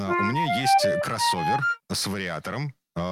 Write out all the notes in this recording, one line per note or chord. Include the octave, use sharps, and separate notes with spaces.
F4
A#5
F5
G5
D5
E6
A#5
G#5
F6